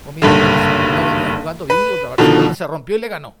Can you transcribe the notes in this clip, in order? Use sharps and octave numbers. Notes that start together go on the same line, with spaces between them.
F#1 B1 G2 D3
B4
B2 D3 D#3 F3